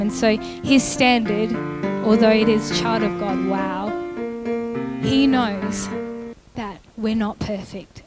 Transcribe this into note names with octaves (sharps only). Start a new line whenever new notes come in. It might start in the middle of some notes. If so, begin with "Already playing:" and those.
Already playing: F3
C4
F4
D4
D4
F3
D3
G3
A#3
D3
F3
F3
C4
D4
F4
A#3
A#3
C3
A3
G2
G2
A#3